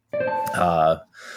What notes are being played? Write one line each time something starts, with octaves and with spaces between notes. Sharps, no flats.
D5
C5
A5